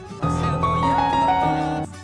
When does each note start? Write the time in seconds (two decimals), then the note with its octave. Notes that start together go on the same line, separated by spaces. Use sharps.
0.23 E1 D#6
0.43 D#6
0.52 E1
0.63 C#6
0.83 C#4 A#5
0.98 G#5
1.13 C#4 A#5
1.28 F#5
1.43 D#3